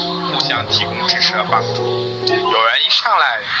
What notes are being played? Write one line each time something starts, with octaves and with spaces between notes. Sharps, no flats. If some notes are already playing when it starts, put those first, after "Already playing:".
Already playing: F3 D#4 F#4
D#3
C#3
G#2
G#2 F4 G#4
F3
F#3
F3
F3
F#3
F3
A#2 B4
A#4
G#4
F#4 A#4
F#4
F4 G#4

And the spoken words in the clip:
互相提供支持和帮助。有人一上来，